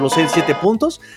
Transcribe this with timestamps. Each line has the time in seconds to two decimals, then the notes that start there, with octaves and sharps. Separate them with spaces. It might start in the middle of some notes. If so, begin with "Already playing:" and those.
Already playing: A#3
0.12 F3 B3 B4
0.33 F3 G#4 G#5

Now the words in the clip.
los seis, siete puntos,